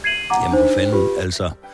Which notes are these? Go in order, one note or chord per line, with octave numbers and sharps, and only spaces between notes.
G#6 C7 D#7 F#7
F#5 A#5 D6
D4 D#4 C5
F4 G4 B4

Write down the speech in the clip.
Jamen på fanden, altså,